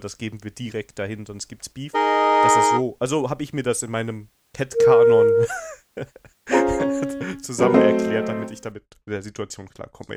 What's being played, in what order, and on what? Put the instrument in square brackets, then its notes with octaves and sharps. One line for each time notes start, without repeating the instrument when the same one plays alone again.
[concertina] D#4 G#4 A#4 D#5
[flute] A#4
[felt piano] C#4 F4 G#4 C5 A#5
C#4
F#3 G3 B3 A#4
F#3 A3 C4 A4 C5 D#5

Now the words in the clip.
das geben wir direkt dahin, sonst gibt's Beef. Dass das so, also habe ich mir das in meinem Cat-Kanon zusammen erklärt, damit ich damit mit der Situation klarkomme.